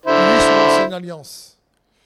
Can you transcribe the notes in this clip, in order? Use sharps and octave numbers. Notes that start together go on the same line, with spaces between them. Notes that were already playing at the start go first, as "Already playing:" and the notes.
D3 E4 C5